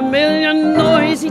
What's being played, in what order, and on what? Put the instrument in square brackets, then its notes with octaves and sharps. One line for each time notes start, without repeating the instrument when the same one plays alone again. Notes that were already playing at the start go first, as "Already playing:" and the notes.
Already playing: [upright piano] G5
F5
C2 C3 E3 A#3 E5
E5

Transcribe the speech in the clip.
million noisy